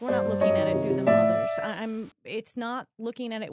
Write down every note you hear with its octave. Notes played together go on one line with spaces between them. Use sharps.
G2 C5 D5
G2
F#2 C#5 D#5
D#3
C3
C3
A2 D5 E5